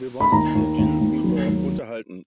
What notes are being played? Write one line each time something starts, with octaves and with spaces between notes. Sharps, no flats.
B5
D#2 A#5
D#2
D#2
D#2
F#3
D#2